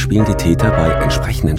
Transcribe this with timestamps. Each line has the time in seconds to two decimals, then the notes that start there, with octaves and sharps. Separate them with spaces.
0.19 D#4 A#4 C#5 D#5
0.59 D#4 A#4 C#5 D#5
0.73 C#5 E5
0.86 C#5 E5
0.99 D#4 A#4 C#5 D#5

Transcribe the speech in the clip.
spielen die Täter bei entsprechenden